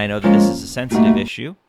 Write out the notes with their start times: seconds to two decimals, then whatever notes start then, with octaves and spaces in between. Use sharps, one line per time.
0.22 A#2 F3 G#3 A#3 C#4 F4
0.90 A#2 G3 A3 A#3 D#4 F#4